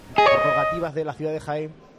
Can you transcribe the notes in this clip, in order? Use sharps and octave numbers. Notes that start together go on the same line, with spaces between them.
G#4 D#5
C#5